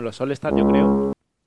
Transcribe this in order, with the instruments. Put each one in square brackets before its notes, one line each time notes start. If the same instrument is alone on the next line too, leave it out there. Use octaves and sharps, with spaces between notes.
[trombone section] C#2